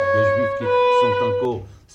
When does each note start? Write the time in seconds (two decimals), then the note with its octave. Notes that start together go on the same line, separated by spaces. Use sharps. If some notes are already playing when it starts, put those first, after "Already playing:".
Already playing: C#5
0.63 B4